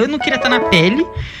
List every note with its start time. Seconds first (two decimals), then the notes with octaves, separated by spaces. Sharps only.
0.21 F#5
0.31 D#5
0.41 C#5
0.51 A4
0.62 E4